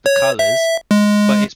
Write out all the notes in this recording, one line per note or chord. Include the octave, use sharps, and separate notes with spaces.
C#5
E5
G#3